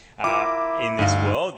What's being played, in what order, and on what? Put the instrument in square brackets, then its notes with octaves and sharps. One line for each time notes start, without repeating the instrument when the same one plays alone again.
[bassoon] E4 [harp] F4 A#4 [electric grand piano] D6
[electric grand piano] D2 F5 [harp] G2 D#4 E6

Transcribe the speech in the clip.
uh, in this world.